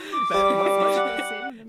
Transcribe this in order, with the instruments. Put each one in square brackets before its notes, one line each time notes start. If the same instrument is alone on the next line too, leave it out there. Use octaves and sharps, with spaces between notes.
[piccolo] D6
[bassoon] G3
[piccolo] F#5